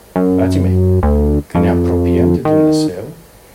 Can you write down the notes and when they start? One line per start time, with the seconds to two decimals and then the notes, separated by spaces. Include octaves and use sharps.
0.16 F#2
1.03 D2
1.55 F2
2.45 D#3